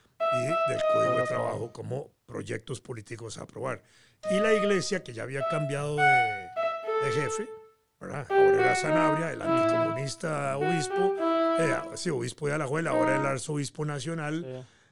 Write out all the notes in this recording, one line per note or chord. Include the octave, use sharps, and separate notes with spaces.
E5
E5
D#5
D#5
E5
F#5
E5
A4
G4
F#4
D#4
E4
F#4
G4
E4
D#4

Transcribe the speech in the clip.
y del Código de Trabajo como proyectos políticos a aprobar. Y la iglesia, que ya había cambiado de, de jefe, ¿verdad? ahora era Sanabria, el anticomunista obispo, eh, sí, obispo de Alajuela, ahora el arzobispo nacional, Sí.